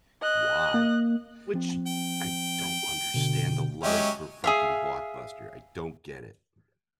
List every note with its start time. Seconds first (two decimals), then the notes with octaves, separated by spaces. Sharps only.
0.22 D#5 F#6
0.74 A#3
1.54 F3 C4
1.87 G5
3.14 B2 D3
3.83 F#3 G#3 C#4 G4 D#5 E5
4.44 G#4 E5 F5